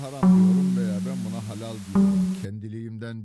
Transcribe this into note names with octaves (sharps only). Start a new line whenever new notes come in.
F#3
G#3
G3
G3
F#3